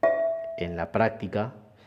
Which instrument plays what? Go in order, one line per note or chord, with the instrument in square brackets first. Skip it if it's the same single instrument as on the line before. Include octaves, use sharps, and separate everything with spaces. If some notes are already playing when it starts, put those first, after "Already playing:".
[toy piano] E5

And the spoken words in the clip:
en la práctica